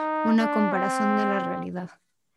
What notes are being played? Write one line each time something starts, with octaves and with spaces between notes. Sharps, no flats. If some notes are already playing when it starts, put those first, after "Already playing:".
Already playing: D#4
D4
C4